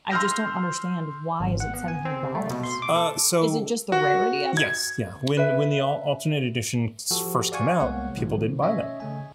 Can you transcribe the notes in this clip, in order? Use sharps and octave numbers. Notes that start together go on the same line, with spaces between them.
C6 E6 F6 G6 A#6
G#1
F#5
B3
G#5
C4
C3
A3
B2
C6
D6
A4
F#4
G#6
B4 E5
F3 F#4 G4 A4
D5 F5 F#5 G#5 C#6
C2 G#3 A#3 B3 C#5 F#5
B2 D#3 F3 A3
C#4 C#5 D#5 E5
C#3 A3 G#5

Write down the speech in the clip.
I just don't understand why is it $700? Uh, so Is it just the rarity of it? Yes, yeah. When when the alternate editions first came out, people didn't buy them.